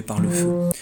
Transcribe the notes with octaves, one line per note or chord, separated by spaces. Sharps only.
F3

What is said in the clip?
par le feu.